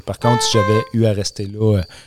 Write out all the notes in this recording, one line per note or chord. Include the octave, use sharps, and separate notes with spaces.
A4
C5